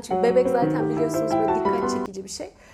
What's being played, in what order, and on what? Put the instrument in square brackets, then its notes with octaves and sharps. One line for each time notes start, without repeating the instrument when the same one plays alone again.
[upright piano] F#3 [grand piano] F#5
[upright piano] F#3
[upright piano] C4 [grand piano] B4
[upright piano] D#3
G4
E4
[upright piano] E4 [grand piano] C5
[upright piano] E4 [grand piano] G5
[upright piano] F#4 [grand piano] A5
[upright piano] G3 [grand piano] B5
[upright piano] B3 [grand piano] C6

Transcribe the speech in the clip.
Çünkü bebek zaten biliyorsunuz böyle dikkat çekici bir şey.